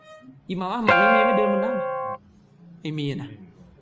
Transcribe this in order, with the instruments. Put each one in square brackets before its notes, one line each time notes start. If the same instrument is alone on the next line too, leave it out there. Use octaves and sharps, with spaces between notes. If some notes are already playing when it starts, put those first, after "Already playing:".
[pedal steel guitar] C5 C#5 F5 G5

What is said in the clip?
อิมามอัลมัดไม่มีไม่เดินบนน้ำไม่มีนะ